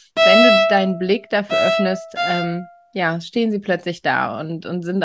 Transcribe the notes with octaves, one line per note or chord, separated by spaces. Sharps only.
E5
E5
F5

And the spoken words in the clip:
wenn du deinen Blick dafür öffnest, ähm, ja, stehen sie plötzlich da und, und sind